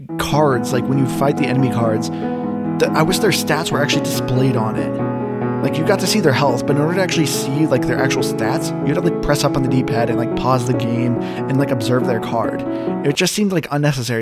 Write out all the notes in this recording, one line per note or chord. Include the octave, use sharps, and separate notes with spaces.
E3
G#2
B3
G#2
E3
G#2
B3
G#2
E3
G#2
B3
G#2
E3
G#2
B3
G#2
G#3
B2
C#4
B2
G#3
B2
C#4
B2
G#3
B2
C#4
B2
G#3
B2
C#4
B2
E3
C#3
A3
E4
E3
C#3
A3
E4
E3
C#3
A3
E4
E3
C#3
A3
E4
F#3
B2
C#4
E4
F#3
B2
C#4
E4
F#3
B2
C#4
E4
F#3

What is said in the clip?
cards like when you fight the enemy cards, that I wish their stats were actually displayed on it. Like you got to see their health, but in order to actually see like their actual stats, you had to like press up on the D pad and like pause the game and like observe their card. It just seemed like unnecessary.